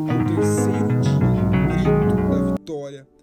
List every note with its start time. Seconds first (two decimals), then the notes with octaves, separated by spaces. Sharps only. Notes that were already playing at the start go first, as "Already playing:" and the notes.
Already playing: D#3
0.10 B2
0.15 F#2 D#3
0.26 G#2
0.37 G#3
0.42 G#2
0.57 G#2 B3
0.74 G#2
0.79 G#3
0.90 B2
1.00 F#2
1.06 C#3
1.21 B1 B2
1.38 G#2
1.43 B1
1.53 C#3 F#3
1.64 B1
1.70 D#3
1.85 D#3 G#3
2.02 G#2
2.07 B1
2.18 F#2
2.28 C#4